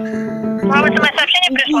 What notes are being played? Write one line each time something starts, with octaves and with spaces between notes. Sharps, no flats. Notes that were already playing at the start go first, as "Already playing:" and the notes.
Already playing: A3
A3
A3
A3
G3
A#3
A3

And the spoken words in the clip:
Вам смс-сообщение У пришло?